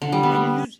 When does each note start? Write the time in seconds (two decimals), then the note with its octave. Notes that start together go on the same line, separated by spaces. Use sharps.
0.02 D3
0.12 G3
0.23 B3